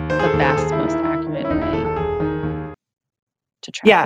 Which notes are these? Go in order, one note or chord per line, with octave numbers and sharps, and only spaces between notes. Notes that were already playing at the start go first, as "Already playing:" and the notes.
Already playing: D#2
D#3 C5
G#4
A4
D#2
C5
A4
D#2 G#4
E4
D#3
E4
D#3 E4
D#3
C#4
E4
E1 D#4
E4
D#2 A4
A4
E1 G#4
D#3
D#2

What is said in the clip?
the best most accurate way to track yeah.